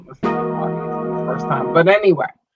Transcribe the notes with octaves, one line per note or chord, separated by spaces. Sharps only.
E3 G#3 A#3 F#4 A#4 D#5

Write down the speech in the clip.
listening, obviously, first time. But anyway,